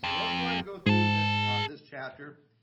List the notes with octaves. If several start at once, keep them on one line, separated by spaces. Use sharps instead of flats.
F2
G#2 G#4 A5